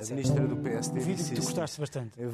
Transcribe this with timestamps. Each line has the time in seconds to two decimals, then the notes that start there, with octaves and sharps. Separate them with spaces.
0.24 C3
0.29 D2 D3
0.65 C3 E3 G3 B3
0.99 D2
1.35 C3 E3 G3 B3